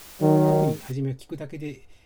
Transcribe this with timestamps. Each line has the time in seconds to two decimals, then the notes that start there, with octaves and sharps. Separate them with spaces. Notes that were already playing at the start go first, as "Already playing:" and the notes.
0.21 D#3 F#3